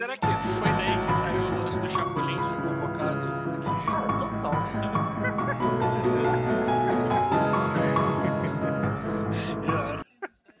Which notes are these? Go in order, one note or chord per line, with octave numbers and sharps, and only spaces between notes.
A1 A5
A2 F#3
A1 A5
A2 F#3 A5
A1 B5
A2 F#3
A1
A2 F#3
C#2 C#6
C#3 E3 B5
C#2 B5
C#3 E3
C#2
C#3 E3
C#2
C#3 E3
A1 B5
A2 G#3 C#6
A1 C#6
A2 G#3
A1 B5
A2 G#3
A1 C#6
A2 G#3
B1 C#6
B2 F#3 A3 B5
B1 A5
B2 F#3 A3
B1 A5
B2 F#3 A3
B1 G#5
B2 F#3 A3
F#2 G#5
C#3 E3 G#3 A5
F#2 C#6
C#3 E3 G#3
F#2 C#6
C#3 E3 G#3
F#2
C#3 E3 G#3
A1
G#2 E3 A3
A1
G#2 E3 A3
A1 C#6